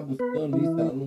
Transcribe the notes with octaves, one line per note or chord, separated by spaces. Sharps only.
B3 B4
E3 E4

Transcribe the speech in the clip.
buscando isso, ela não